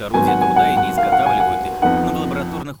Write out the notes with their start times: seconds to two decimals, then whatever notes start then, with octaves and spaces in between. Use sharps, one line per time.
0.14 G#1 G#2 F#3 B3 G#5
0.28 F#5
0.41 G#5
0.56 F#5
0.77 F#5
0.98 F5
1.12 F#5
1.26 G#5
1.40 F#5
1.82 F2 F3 B3 D#4 F#5